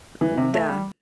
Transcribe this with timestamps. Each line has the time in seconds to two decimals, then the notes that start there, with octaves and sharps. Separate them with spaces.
0.21 E3
0.37 C3
0.53 A3
0.69 G3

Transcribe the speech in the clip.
Да,